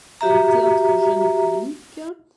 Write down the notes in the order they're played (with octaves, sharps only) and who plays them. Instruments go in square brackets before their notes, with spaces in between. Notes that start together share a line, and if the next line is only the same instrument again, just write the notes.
[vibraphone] F#4 G4 E5 A#5